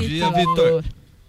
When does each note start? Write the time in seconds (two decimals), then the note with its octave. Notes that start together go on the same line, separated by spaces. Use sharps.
0.22 A#5
0.33 F5
0.45 C6
0.57 B4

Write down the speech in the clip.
dia, Vitor.